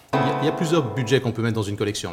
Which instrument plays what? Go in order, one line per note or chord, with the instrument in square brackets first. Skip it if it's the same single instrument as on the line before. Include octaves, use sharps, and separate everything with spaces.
[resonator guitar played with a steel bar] C#3 A3 B3 C4 E4